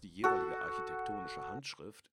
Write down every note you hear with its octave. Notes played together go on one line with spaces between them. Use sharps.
F#4 A4